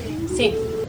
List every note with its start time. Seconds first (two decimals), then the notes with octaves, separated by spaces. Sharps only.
0.07 D#4
0.18 E4
0.29 F#4
0.40 G#4
0.50 A4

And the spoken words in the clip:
Sí,